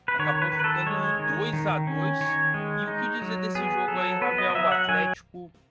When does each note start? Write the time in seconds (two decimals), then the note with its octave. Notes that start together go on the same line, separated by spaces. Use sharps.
0.08 B4
0.19 D#3 C#5
0.42 B4
0.53 D#3
0.59 B4
0.64 A4
0.87 G#3 C#5
1.19 D#3
1.53 D#3
1.87 C#4
2.21 D#3 C#5
2.54 G#3
2.87 D#4
3.22 F#3
3.55 B3 G#4
3.88 F#3 A4
4.21 B3 B4
4.38 D#5
4.50 D#5
4.55 F#3 E5
4.72 F#5
4.89 F#3 G#5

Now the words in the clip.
acabou ficando no 2 a 2 E o que dizer desse jogo aí, Ravel? O Atlético